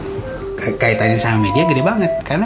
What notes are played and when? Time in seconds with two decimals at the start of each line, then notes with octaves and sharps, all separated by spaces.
0.02 G4
0.21 C5
0.39 G4
0.59 G4
0.78 C5
0.97 F5
1.16 F5
1.35 B5
1.54 E5
1.73 E5
1.92 E5